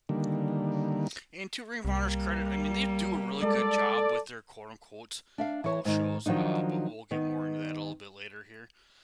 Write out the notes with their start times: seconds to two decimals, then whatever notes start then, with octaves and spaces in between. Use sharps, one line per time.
0.09 D3 D#3 G3 A#3
1.85 C2 G3 A#3
3.43 G#3 A4 D5
5.38 D4 E5 F5
5.64 E3 C#5
5.85 G#2 D#3
6.26 D#3 F3 F#3 D4 D#4
7.11 D#3 B3